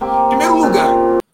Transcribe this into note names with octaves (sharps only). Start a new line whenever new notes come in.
A#3 C4 G4
A#2 C#3 C4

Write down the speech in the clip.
Em primeiro lugar,